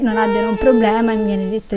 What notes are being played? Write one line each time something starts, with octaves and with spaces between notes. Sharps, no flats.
A#4
A4
A4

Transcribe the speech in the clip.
non abbiano un problema e mi viene detto